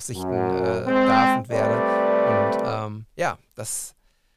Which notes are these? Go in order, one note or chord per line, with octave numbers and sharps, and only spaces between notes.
F#2
G#3 C4
G3 A3 C4 B4 D5